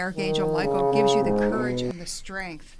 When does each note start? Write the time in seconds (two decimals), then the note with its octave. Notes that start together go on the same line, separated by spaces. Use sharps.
0.16 D#3
0.62 C#3
0.92 C#3
1.23 G#2
1.54 B2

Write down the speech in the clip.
Archangel Michael gives you the courage and the strength.